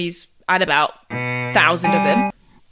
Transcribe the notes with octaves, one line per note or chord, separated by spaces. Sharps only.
B2
G3 G#5